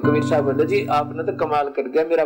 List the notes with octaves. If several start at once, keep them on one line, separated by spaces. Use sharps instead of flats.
G#2 C3 B3 D4 C6 F#6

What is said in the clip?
कबीर साहब बोले जी, आपने तो कमाल कर दिया, मेरा